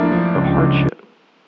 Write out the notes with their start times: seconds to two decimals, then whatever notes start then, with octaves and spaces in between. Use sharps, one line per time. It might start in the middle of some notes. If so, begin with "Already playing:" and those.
Already playing: F3 A3 A#3 D4 E4 A#4
0.12 F3
0.36 C#2
0.58 C#2